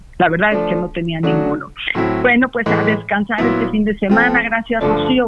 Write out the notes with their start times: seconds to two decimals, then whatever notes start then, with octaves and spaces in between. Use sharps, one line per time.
0.51 F3 A3 D4
1.23 C#3 F#3 A3 D4 F#4
1.95 A2 F#3 A3 C4 E4
2.66 A2 E3 G#3
3.38 A#2 F#3 B3 E4
4.10 F3 A3 C4 F4
4.81 G2 D3 F3 A3 D4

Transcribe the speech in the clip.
la verdad es que no tenía ninguno. Bueno, pues a descansar este fin de semana. Gracias, Rocío.